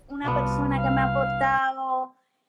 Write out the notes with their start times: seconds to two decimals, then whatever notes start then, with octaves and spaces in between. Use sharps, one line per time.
0.25 C2 B3 D4 F4 F#4
0.77 F5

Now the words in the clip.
una persona que me ha aportado